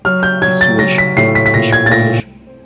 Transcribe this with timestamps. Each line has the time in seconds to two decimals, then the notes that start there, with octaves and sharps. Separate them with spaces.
0.05 F#3 F6
0.23 G6
0.42 F#3 G#6
0.61 A6
0.79 F#3 A#6
0.98 B6
1.17 A2 C7
1.35 B6
1.46 B6
1.54 A#2 A#6
1.73 G#6
1.86 A6
1.91 A#2 A#6